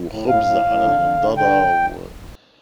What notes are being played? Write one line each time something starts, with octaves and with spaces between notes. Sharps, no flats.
A2
A2 F5
A2
A2
D3
D3
D3
D3 G5